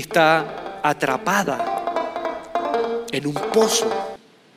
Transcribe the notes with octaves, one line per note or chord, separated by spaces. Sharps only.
A3
G3
F3
A3
G3
F3
G3
A3
E4
F4
G4
F4
F4
E4
F4
E4
F4
D4
A#3
A#3
G3
A3
G3
A3
A#3
A3
G3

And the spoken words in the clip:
está atrapada en un pozo,